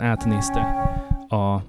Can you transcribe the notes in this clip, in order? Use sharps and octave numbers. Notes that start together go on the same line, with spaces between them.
C#4 G5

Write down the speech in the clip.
átnézte a,